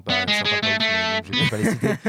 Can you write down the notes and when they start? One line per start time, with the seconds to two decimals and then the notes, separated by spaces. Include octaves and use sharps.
0.10 B3
0.28 G#3
0.45 G#3
0.63 A3
0.80 A3
1.33 B3